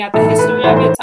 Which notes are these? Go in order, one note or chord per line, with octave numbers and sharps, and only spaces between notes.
B1 A2 E3 A4
B4
B1 A2 E3 C5
C5